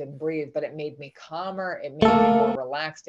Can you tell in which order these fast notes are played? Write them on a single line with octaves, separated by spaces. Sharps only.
A3 A4 A#3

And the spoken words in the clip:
and breathe, but it made me calmer. It made me more relaxed.